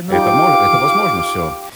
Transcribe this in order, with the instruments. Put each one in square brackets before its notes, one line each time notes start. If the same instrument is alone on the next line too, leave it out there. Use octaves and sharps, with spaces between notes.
[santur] D#4 F4 G4 [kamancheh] F5 D6